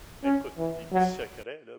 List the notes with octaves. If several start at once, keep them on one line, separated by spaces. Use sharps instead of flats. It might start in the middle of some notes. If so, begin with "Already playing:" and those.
C#4
E3
F#3